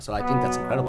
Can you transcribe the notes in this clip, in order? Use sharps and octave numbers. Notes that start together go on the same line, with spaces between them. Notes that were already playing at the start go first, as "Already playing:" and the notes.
B2 F#3 B3